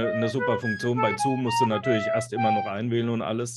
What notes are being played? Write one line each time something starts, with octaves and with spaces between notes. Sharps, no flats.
D#5
B4
G#6
A4
G#5
A#5
G#4
E5
G5